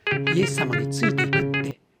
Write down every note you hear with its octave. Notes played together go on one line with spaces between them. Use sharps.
G#4
C#3 G4
G#4
C#3 A#4
G#4
C#3 F4
C#3 E4
F#4
C#3 G4
G#4